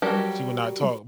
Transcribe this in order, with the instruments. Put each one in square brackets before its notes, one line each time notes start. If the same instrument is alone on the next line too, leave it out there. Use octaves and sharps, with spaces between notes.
[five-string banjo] F#3 G3 G4 A#4 A5